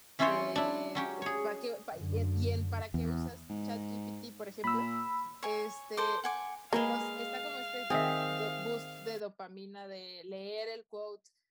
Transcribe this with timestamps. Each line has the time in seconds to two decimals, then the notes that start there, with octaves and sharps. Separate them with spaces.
0.19 E3 C#4 E4 F4 C5 C#5
0.56 D4 E4
0.95 F#3 C#4 G4
1.22 G#4 C#5
1.93 F#2 D3
2.94 E2
3.50 G#2
4.64 A#2 B5 E6
5.43 C#5 G#5
5.97 A4 C5 D6
6.24 F#5 G#5 D6
6.73 G#3 A#3 G#4 B4 F5
7.90 D#3 C4 G#4 E5